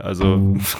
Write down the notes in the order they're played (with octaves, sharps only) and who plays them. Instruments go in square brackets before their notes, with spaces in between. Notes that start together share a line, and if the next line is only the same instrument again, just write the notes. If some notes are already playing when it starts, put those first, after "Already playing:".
[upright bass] G2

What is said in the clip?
Also